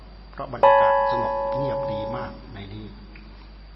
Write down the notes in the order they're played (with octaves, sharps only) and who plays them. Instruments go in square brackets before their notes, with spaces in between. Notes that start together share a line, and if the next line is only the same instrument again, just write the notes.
[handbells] C#5 G#5 A5 B5